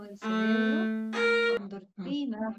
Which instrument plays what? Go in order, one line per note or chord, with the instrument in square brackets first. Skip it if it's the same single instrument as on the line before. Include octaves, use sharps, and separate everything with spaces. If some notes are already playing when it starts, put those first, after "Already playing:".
[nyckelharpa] A3
A#4